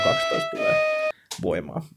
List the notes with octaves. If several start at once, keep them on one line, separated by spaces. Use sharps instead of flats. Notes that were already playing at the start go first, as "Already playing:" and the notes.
Already playing: E5
D#5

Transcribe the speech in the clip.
12 tulee voimaan.